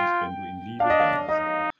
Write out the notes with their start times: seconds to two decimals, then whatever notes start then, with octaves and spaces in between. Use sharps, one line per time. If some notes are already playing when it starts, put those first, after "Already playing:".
Already playing: F4 G5
0.80 D4 F5
0.90 D#5
1.00 F5
1.28 D#4 D#5